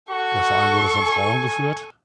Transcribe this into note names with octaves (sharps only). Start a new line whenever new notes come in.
F#4 A4 C#6
G#5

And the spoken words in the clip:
Der Verein wurde von Frauen geführt,